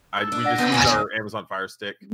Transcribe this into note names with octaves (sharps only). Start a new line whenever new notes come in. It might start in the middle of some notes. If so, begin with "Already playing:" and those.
A4
D4
D5 F#5 A#6
E2 B3 C4
E2 D3 C4 G#5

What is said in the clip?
I we just use our Amazon Fire Stick.